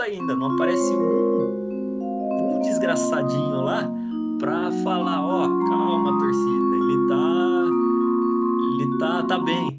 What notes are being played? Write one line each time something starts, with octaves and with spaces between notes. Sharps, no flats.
C4 C#6
C6
F4
C#5
G#3 C5
A#4
G#3
A#4
F#4 C5
C4
F#4 F5
D#5
C4
C#5
A#3 D#5
C6
F4
C6
F#3 D#6
F#3
A#3
D#4
F#4
F#3
C#4 C#6
F4
C6
G#3 A#5
G#3 C#6
D#6
F4 C#6
C#6
C4
C#6
F4
C4
F4 C#6
D#6
A#3
C#6
F4 C6
C#6
A#3
C6
C4 C#6
F#4 C#6
F#3 C6
A#5
F#3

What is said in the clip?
ainda. Não aparece um um desgraçadinho lá para falar, ó, calma, torcida, ele tá ele tá, tá bem,